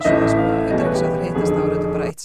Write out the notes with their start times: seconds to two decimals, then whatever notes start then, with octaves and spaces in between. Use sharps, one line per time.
0.01 E5
0.04 A1 A2 E3 D#5
0.21 E5
0.38 F5
0.53 E5
0.70 E2 B2 G3 D#5
0.78 C#5
0.86 B4
0.95 G4
1.34 F1 F2 D3 G#4